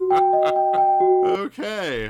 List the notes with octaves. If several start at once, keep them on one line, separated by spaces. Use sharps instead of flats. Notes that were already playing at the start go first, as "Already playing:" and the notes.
Already playing: F#4
G5
D#5
G5
G5
F#4